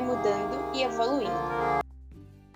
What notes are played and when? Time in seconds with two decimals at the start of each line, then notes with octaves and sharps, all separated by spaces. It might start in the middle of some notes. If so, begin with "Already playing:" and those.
Already playing: C3 D#3 A#3
0.13 G#4
0.50 G#4
0.87 G4
1.22 D3 F3 A#3 F4
1.49 A#4
1.59 G#4